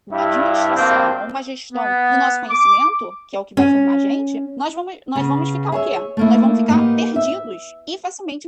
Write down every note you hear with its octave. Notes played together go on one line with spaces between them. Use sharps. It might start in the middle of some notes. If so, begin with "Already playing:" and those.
G2 E4
G2 B2 A#3 C4
B3
D6
C#4
C#3 B3
G#4 C#5 E5
A3 A#3 E4
A#3 B3 D#4 F4 G4
E5